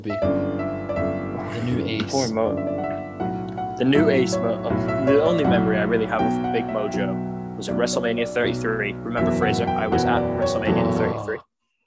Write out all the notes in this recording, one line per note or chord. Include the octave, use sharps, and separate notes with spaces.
E5
G1 F#2 D3 D5
E5
D5
G1 F#2 D3 E5
G1 F#2 D3
G1 F#2 D3 D5
E5
D5
F#5
E5
B1 A2 F#3 F#5
F#5
B1 A2 F#3 E5
C#5
B1 A2 F#3
E5
C#5
D5
B1 A2 F#3 F#5
B1 B2 F#3 G5
F#5
E5
B1 B2 F#3
B1 B2 F#3 D5
C#5
D5
B1 B2 F#3
F#1 E2 B2 F#3 E5
F#5
G5
F#1 E2 B2 F#3 F#5
D5
C#5
F#1 E2 B2 F#3 A4
A4